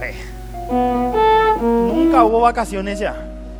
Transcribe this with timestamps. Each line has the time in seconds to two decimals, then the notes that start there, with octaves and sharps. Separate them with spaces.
0.71 B3
1.14 A4
1.60 A#3
1.93 E4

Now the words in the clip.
Eh. Nunca hubo vacaciones ya.